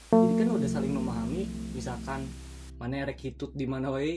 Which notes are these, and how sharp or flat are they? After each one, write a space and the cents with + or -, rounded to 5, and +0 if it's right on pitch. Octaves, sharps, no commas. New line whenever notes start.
F3 +35 A3 +40